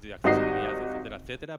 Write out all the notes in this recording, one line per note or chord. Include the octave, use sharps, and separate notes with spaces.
G#1 G3 D#4 F#4 D#5 C7